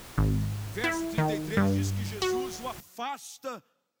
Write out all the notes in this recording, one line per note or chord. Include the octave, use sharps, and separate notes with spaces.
G#1
E4
D#3
G2
F#4